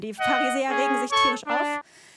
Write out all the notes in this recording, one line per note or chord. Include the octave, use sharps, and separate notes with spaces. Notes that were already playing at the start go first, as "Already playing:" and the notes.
D#5 F#5
C#4 G#4
A4 C#5 C#6
D4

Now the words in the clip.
Die Pharisäer regen sich tierisch auf